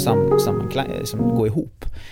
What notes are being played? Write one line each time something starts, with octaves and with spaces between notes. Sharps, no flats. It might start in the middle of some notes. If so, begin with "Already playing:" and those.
Already playing: C#3 F#3 C#4
A#4
G#4
B2 F#3 A#3 C#4